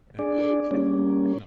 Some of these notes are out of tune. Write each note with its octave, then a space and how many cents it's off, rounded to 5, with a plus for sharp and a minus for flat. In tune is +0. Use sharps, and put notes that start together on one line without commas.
D4 +0 G#4 +0 D5 +0
G3 +0 A#3 +0 C#4 +15